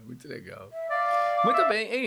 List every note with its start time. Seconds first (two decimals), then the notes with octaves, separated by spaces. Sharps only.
0.72 E5
0.90 D5 F5
1.37 D6
1.54 E5